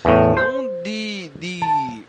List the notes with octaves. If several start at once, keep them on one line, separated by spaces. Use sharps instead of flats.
E2 A2
C5
A5